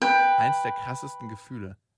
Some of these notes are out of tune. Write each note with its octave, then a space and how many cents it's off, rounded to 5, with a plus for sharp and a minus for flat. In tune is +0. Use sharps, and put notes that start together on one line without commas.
B4 +0 G5 +15